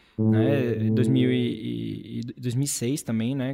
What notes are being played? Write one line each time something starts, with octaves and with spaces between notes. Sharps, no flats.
A2
A2